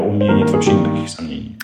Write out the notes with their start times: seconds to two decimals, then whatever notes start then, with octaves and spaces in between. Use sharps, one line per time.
0.21 C5
0.28 G2 D#3 A#3 A#4
0.41 A#4
0.54 G#4
0.66 G2 D#3 A#3 G4